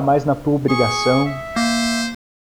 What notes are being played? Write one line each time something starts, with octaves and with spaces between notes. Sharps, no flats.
G#4 C#6
E5
A#3 C5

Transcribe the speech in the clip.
mais na tua obrigação.